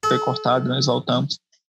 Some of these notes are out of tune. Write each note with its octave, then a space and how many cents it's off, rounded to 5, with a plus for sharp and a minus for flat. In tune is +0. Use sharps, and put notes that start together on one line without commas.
A4 -35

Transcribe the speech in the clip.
Foi cortado, nós voltamos.